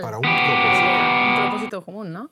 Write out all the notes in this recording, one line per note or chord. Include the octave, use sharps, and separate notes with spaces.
B3 G4